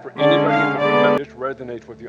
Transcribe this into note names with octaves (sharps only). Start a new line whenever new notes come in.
D3 G#3 C#4 D5
F5
D3 G#3 B3 D5